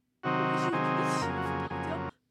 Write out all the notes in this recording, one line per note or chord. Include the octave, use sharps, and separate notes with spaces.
C3 D#3 F#3 C4 D#4 F#4
F#4
C3 D#3 F#3 C4 D#4 G#4
F2 C#3 F#3 A#3 A#4
G#4
F#4
G#4
F2 C#3 F#3 A#3 G#4